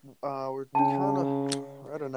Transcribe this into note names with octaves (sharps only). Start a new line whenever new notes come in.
C#3 D4 G5 A5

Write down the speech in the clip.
Uh, we're kind of we're at an